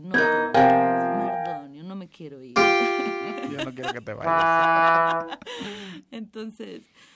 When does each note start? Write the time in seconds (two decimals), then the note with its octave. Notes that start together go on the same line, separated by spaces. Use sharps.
0.14 E3 B3 D#4 A#4 G6 G#6
0.54 C3 F3 A#4 F5 G5 G#5
2.56 F4 G4 G5
4.26 E3